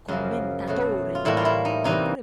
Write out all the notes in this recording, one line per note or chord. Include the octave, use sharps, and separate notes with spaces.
F#2 C#3 F3 A#3
B2 F#3 A3
F4
A2 E3 G3 A#3 E4
F4
E4
D#4
C3 E3 G3 A#3 D#4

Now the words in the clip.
commentatore io tengo, eppure